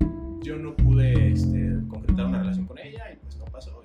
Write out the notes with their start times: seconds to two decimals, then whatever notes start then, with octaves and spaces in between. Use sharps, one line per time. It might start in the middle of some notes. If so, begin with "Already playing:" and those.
0.01 E4
0.78 B1
1.15 F1
2.09 F#3